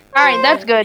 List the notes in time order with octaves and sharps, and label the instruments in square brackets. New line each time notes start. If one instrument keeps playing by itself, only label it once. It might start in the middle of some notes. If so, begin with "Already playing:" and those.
[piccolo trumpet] C5